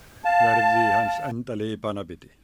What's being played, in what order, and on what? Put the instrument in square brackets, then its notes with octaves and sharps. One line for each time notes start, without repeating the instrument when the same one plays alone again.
[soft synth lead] F5 [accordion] A5